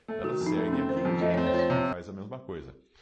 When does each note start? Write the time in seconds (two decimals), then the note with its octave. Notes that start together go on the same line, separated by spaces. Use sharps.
0.08 A3
0.24 D#3 F#4
0.41 F2
0.46 D#4
0.57 A3
0.67 C#4
0.72 C4
0.89 D#3 C5
1.05 F2
1.21 A3 D#5
1.34 C4 C#5
1.47 C5
1.53 F3
1.59 C#5
1.70 C3